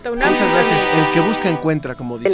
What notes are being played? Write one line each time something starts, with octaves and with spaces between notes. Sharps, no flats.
B3 D#4 G4